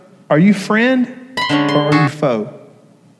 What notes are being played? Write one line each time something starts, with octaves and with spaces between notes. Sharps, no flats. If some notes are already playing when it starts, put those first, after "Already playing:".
B5 C6
D3 G#3 C#4
C6
F#4 G#4 A4